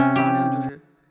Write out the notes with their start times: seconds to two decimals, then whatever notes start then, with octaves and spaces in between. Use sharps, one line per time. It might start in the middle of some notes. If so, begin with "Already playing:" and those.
Already playing: C3 C#4
0.16 G4